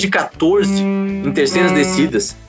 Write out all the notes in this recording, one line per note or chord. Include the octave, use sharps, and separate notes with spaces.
G3
F#3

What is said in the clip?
de 14 em terceiras descidas.